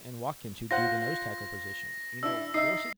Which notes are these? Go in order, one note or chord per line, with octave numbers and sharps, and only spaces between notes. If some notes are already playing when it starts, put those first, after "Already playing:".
F4 C5 F#5 A#6
D4 E4 E6
D#4 E5 C7